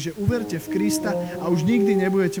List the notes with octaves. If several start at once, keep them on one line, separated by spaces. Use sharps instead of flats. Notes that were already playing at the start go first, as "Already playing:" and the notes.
G#2
D#4
F3
F#3
G4